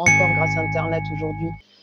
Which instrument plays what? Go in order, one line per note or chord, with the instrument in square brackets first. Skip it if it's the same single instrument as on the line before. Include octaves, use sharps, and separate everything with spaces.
[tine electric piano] G#1 G#5 [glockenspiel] C#7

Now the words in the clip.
encore grâce à Internet aujourd'hui